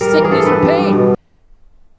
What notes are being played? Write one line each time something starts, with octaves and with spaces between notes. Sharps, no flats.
G3 A#4
E3 A#4
G#4
G2 A4
G2 B4
G3
G2
B2